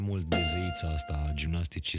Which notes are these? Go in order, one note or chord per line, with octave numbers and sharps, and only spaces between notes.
F5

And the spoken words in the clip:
mult de zeița asta a gimnasticii